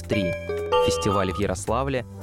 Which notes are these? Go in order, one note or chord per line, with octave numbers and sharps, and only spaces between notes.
D5 D7
G#4
B4 A5 D6 F7 G7
D#6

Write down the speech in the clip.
три– фестивали в Ярославле,